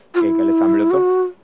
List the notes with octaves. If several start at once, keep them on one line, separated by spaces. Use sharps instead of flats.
F4
E4
F#4